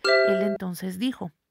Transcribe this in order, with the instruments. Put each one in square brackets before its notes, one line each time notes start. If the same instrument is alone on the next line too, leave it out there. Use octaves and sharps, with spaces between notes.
[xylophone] G4 C5 E5 F6